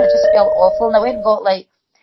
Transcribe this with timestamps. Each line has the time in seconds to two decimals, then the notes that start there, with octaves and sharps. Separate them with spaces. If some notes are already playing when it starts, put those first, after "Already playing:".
Already playing: A#4 D5
0.24 D#5